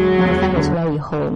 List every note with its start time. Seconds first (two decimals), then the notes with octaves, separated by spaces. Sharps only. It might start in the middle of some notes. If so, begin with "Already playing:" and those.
Already playing: D2 F#3 G#3
0.25 E2
0.56 D3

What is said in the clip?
然后发泄出来以后，